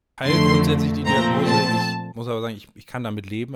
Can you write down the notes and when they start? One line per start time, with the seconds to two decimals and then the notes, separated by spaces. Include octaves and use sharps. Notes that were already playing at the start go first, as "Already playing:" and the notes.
0.25 F2 D3 F3 A3 C6
1.06 A#2 F3 A3 C4 A#5
1.46 A5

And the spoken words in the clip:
teile grundsätzlich die Diagnose. Ich muss aber sagen, ich, ich kann damit leben.